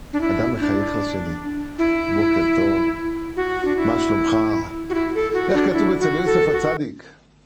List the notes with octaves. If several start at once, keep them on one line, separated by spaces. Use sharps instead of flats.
D4
E4
D4
E4
F#4
D4
E4
F#4
E4
A4
F#4
D4
E4
F#4
A4
F#4